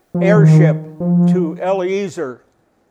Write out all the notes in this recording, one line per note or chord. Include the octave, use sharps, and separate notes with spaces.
F3
D#3
F3